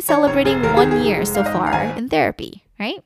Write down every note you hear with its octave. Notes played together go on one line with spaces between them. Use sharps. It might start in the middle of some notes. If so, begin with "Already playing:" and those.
D#3 C#5
F1 C#5
F1 G#4
D#2 A#4
G#4
D#3
G#4
F1
G#4
G#3
G#2 F5
D#5
D#3
F5
G#1 G#5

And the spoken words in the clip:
celebrating one year so far in therapy, right?